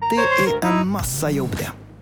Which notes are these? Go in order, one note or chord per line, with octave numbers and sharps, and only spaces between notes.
A#5
C5 C#5
C6
D2 A#4
D#4 E4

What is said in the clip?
Det är en massa jobb det.